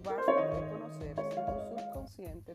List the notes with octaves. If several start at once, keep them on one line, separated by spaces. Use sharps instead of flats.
A#4
C5
C#5
D#3 D#5
D#3
G#3 C#5
F5
C#5
G#3 D#5
F5